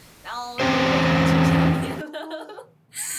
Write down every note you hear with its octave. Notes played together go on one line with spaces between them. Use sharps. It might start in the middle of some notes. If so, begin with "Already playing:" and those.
E2 C4 C#4 G4 C5